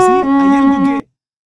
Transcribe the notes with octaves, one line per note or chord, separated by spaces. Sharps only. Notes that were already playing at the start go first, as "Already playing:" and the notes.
Already playing: F#4
C#4